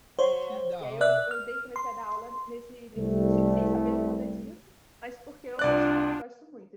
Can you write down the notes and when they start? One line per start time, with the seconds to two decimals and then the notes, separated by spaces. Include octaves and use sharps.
0.19 C5 C#5
1.01 D5 E5 F#6
1.31 F6
1.76 C6
2.97 C2 G3 A3
5.59 C2 D4 F4 D5 F#6